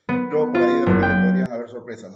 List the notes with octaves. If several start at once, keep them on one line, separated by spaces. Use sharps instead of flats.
B3
F4
F#1
G5